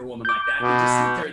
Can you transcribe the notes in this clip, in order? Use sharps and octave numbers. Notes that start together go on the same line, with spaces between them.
D6 G6
B2